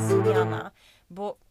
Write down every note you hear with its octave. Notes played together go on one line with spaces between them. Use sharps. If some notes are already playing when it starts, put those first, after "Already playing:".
Already playing: A2
G4
A4
A4